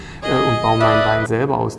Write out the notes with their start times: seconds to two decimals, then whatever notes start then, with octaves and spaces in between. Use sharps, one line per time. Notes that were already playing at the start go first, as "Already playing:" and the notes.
0.23 G#4 D#5
0.80 B4 D5 E5 D#6